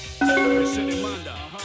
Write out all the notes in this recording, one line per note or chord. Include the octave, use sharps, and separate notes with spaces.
C#4
C#5
G4
B4